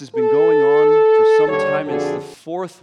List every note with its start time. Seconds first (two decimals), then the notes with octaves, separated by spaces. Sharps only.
0.15 A4
1.48 D#2 D3 G3 C#5
1.87 F2 D3 D4 F#4 G#4 A4